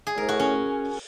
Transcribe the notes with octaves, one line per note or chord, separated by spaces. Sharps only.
G#4
A#4
F#4
C#4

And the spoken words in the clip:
Um,